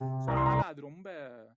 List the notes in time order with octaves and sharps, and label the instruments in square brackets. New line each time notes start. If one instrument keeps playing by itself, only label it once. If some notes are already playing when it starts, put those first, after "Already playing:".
Already playing: [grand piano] C3
C2 A#5
C6
A#5